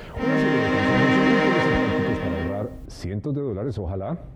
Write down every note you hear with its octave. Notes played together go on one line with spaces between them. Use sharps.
D#3 G3 C4 A#4